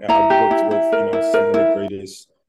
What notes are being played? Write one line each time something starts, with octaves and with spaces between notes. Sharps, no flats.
E4 A#5
G4
E4
E4
A#4
E4
A#4
E4